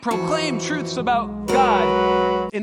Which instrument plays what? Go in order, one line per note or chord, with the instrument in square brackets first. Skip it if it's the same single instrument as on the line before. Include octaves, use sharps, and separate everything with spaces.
[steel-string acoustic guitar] F2 F#4 [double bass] E3 F3
[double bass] B1 G#3
[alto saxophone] F#3 [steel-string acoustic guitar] F#4 A#4 [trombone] B4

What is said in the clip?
proclaim truths about God in